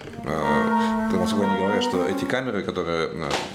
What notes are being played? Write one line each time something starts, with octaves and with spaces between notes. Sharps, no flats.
A#3
G#3
A3 A#4
A#3 B3 A#4
B3
C4
C#4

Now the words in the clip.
э, насколько они говорят, что эти камеры, которые э,